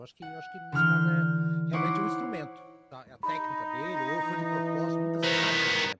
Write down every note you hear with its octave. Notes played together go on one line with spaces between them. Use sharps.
F#5
D3 E3 F6 G6
D#4 E4 C5 C#5 F#5 D6
D#4 B5
E3
D#3 B3 C5